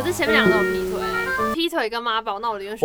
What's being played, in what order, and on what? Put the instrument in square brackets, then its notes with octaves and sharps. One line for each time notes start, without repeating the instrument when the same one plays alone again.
[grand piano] A3 [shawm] A#4
[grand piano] F#3
[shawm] A4
A#4
C5
[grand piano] A3 [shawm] D5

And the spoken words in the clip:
可是前面两个都有劈腿、欸，劈腿跟妈宝，那我宁愿选。